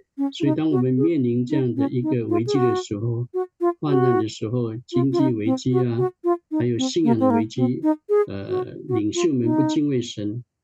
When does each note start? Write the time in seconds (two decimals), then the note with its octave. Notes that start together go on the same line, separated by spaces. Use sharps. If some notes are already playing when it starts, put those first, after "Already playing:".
0.18 C#4
0.40 F4
0.44 D#4
0.71 F#4
0.97 G#4
1.50 D#4
1.77 C#4
2.03 D#4
2.29 F4
2.47 G#4
2.55 F#4
3.34 F#4
3.61 F4
3.87 F#4
4.92 F4
5.12 F4
5.19 D#4
5.45 C4
5.72 F#4
5.98 F#4
6.24 F4
6.51 D#4
6.78 C4
7.04 A#3
7.20 C4
7.30 A#3
7.56 C4
7.83 D#4
8.09 G#4
8.49 F#4
8.89 F#4
9.15 F4
9.42 D#4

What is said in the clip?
所以，当我们面临这样的一个危机的时候，患难的时候，经济危机啊，还有信仰的危机，呃，领袖们不敬畏神。